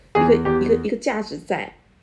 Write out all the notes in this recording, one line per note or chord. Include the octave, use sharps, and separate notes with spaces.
E2 G#4
E2 G4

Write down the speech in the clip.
一个一个一个价值在，